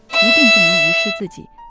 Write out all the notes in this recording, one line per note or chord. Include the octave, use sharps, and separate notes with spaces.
E5 E6